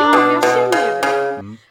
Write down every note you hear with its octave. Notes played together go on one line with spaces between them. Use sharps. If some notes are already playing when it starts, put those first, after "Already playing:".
Already playing: D4
B2
B2
C#3
C#3